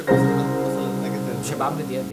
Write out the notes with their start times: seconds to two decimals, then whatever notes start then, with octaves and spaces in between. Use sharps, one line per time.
0.07 C2 C#3 G#4 A#4 C5 A#6